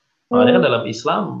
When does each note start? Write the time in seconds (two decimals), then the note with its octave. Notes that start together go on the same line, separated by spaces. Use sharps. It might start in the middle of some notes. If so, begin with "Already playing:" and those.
0.32 B3